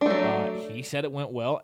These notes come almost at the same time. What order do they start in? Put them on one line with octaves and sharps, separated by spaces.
D4 A3 F#3